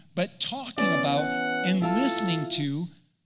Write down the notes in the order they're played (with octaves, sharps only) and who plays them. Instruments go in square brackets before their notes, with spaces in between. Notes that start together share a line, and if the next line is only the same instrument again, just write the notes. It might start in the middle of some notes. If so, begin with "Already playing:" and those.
[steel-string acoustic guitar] E3 B3 C#4 [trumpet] D5
[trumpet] F#5
[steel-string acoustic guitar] E4 F4 A5 [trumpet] A4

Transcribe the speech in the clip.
but talking about and listening to